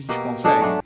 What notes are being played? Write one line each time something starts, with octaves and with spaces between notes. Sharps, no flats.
B2 A#3 G4
G#3 D4 G#4 A4
F#3 A3 D4